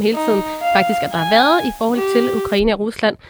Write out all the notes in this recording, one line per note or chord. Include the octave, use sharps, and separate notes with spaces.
D#4
F5
G#5
G4